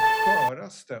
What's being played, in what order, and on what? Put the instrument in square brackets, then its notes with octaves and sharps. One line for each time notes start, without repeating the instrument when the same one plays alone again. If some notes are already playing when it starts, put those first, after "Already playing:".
Already playing: [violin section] A4 A5